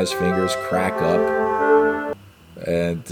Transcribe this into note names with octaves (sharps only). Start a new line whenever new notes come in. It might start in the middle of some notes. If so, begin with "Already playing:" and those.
Already playing: C5
G4
E5
E5
A3
G4
A3
A3
G4
D4 A4
D4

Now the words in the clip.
his fingers, crack up, and